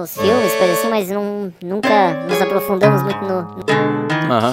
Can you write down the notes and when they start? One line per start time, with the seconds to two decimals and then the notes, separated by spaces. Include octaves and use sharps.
0.18 A3 C#5 D5
1.83 C4 C#5 D5
2.29 G3 G#4 C#5
2.83 C#3
3.10 G#2
3.68 B2 D3 G#3 A4
4.10 D#3 E3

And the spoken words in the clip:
Os filmes, coisas assim, mas não, nunca nos aprofundamos muito no, no tema, não. Aham.